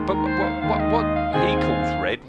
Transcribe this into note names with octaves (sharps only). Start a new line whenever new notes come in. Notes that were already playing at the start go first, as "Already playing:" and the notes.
Already playing: D#2 D#3 G#3
A#4
C5
F5
D#2 D#3 G#3 F5
D#5
D#5
F5
D#2 D#3 C4 G#4 C5 G#5
F5
F5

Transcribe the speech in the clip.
but what what what he calls red,